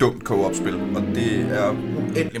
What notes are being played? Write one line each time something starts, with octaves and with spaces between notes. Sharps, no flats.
F3 A#3 C#4 E4 A4
G3 C4 D#4 G#4
F#2 D#3 G#3 B3 E4
B2 G#3 C#4 E4 G4
A#2 G3 C4 F4 G#4
A2 F#3 A#3 D#4